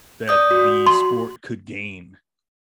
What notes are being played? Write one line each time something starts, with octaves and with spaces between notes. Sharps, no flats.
D5 D#6 G6
F#4
C6